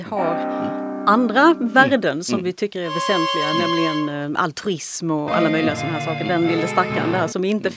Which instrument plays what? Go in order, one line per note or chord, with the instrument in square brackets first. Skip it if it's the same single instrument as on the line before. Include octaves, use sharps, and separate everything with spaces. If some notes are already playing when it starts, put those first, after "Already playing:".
[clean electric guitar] G3 C4 D4 D#5 G5
[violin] C#5 C6
[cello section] F3 A3 D#5 [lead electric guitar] F5
[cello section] A#2 D3
B2 G#3 A4
[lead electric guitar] C#2 A#2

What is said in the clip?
har Mm. andra värden som Mm. vi tycker är väsentliga, Mm. nämligen eh, altruism och alla möjliga Mm. sådana här saker. Mm. Den lille stackaren där som inte Mm.